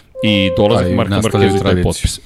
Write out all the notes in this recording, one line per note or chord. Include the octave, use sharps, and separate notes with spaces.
C5
G4